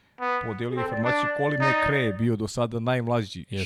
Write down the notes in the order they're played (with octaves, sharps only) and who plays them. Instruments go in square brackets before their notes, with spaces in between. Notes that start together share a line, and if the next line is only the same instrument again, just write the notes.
[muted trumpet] B3
[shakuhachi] G#4
[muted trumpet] C4 [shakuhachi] A4
[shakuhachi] D5
[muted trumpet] D4 [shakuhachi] D5
[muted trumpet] D#4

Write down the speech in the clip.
podelio informaciju Colin McRae je bio do sada najmlađi Jeste.